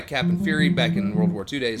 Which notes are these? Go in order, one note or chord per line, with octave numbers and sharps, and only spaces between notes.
F3
G3
F3
E3
G3
F3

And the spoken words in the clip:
Cap and Fury back in World War II days.